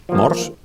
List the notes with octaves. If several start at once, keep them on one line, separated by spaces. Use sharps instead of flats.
F3 A#3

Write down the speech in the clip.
morts